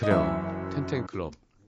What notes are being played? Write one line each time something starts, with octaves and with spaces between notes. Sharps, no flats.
D#5
F#1 F#2 E3 E5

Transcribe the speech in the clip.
그래요. 텐텐 클럽.